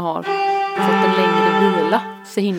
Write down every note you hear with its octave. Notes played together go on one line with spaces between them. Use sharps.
G4
G3 A4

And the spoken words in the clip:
har fått en längre vila. Så